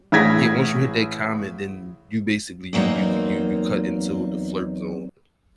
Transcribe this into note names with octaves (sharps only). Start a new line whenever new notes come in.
A1 E4 G#4 G#6 A#6 B6
E2 F#3 A#3 C4 D#4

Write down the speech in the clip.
yeah, once you hit that comment, then you basically you you you you cut into the flirt zone.